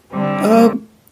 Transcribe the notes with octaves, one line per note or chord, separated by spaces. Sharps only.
D3 G3 C4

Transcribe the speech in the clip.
uh,